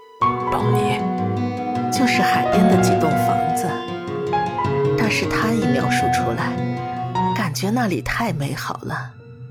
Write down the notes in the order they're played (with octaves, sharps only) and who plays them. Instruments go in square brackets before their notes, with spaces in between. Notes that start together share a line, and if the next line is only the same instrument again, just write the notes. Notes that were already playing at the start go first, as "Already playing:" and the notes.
[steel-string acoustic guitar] B2 [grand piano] C#6
[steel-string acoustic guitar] G#3
[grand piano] B5
[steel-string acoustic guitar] G#3
[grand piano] F#5
[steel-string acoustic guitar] B2
F#3
G#2
B3
G#2
B2
B3
F4
B2
[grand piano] D#5
[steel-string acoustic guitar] F#3 [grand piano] F5
[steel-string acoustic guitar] A#2
[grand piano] F5
[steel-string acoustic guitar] A#2
[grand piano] F5
[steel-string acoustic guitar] B3
A#3
A#3
F4
F3
C#3
F3
[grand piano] G#5
[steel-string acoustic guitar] F3
[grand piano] B5
[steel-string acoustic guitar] C#3
D#3
C#4
D#3
D#3
B3
B3
F2
F3
B3
B3
F3
F#4
[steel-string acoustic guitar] F#3 [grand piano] A#5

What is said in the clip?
邦尼，就是海边的几栋房子。但是他一描述出来，感觉那里太美好了。